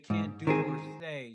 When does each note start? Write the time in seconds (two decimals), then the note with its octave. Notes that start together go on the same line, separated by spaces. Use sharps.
0.10 G#2
0.47 D#3 C4 G#4